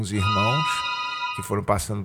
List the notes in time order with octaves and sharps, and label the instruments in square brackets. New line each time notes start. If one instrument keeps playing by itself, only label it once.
[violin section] B5 D#6 F6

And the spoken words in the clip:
os irmãos que foram passando